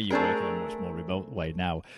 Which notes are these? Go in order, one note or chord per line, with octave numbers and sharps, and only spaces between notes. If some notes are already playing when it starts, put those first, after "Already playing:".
A3 C4 D4 G#4 A#4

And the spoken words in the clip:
You work in a much more remote way now.